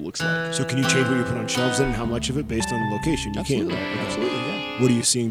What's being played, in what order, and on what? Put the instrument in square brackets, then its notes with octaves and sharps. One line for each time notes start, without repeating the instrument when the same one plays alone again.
[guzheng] E3
E3 C4 G4
B3 D#4
[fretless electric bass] C#2 D3 A#3 [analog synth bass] A3
[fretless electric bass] D2
[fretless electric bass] F3 [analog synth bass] G3 [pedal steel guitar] A5
[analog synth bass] C3
[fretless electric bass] C2 C#4
[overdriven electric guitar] G3 E4 [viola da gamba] C4 D4
[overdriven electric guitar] G#4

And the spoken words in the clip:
looks like. so can you change what you put on shelves then, and how much of it based on the location? You Absolutely, can, right? Okay. absolutely, yeah. What are you seeing